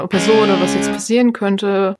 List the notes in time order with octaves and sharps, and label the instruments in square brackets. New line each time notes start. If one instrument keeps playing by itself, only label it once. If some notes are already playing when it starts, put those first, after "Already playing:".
[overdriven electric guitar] G#3 C#4